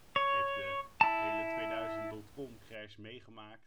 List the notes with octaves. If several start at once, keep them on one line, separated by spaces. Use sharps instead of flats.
C#5
E4 A5